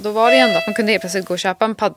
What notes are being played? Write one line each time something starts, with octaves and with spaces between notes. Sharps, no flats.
E5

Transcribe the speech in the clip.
Då var det ju ändå att man kunde helt plötsligt gå och köpa en pad